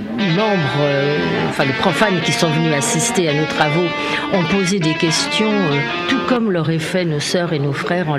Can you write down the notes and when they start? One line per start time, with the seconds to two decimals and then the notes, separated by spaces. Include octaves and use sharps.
0.20 G3
0.28 A3
0.38 G3
1.61 A3
1.89 C#4
1.99 A#3
2.11 A3
2.22 A#3
3.29 C#4
3.55 D4
4.33 E4
4.40 D4
4.54 C#4
4.82 E4
4.96 E4
5.07 A#3
5.16 C#4
5.24 D4
5.51 C#4
5.71 A#3
5.88 F3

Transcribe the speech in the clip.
membres, euh, enfin les profanes qui sont venus assister à nos travaux ont posé des questions, euh, tout comme l'auraient fait nos sœurs et nos frères en